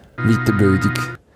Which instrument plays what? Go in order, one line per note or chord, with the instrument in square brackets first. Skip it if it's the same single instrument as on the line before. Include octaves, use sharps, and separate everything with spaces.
[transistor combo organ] B2 D#4 F4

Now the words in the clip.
Weiterbildung,